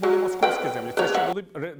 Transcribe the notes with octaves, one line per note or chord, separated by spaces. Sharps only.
F#3
B4 G5
B4 C#5
E5 F#5